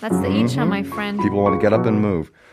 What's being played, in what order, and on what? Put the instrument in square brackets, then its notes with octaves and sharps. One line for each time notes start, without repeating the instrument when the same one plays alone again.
[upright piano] F#2 C#3 F#3
F#1
F#2 C#3 F#3
C#2 C#6
B2 F#3 B5
C#2 C#6
B2 F#3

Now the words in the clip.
That's the icha, my friend. People want to get up and move.